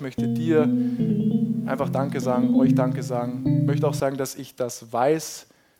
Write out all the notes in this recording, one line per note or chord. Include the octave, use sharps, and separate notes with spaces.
B2 A#3
B3
C3 E3 A3
G#3
A3
A#3
C3 F3
B3
A#3
B3
C4
C3 D#3
C3 D#3 D4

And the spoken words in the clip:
möchte dir einfach Danke sagen, euch Danke sagen. Ich möchte auch sagen, dass ich das weiß,